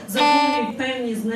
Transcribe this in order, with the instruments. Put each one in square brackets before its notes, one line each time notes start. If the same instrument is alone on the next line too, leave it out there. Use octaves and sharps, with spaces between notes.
[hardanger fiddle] D4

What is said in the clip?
заповнюють певні